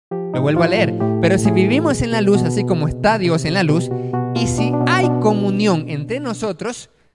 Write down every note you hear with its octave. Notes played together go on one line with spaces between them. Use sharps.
F3 G4
A2 D#4
F3 F4
A2
A2 G4
A2
A2 G#4
E3
B2
B2
B2
B2
C3
D#3
C3
C3
B2 G4
B2 F#4
B2 F#4
B2 F4
B2 D4
D4
B2 C#4
B2 D4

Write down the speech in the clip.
lo vuelvo a leer, pero si vivimos en la luz, así como está Dios en la luz, y si hay comunión entre nosotros,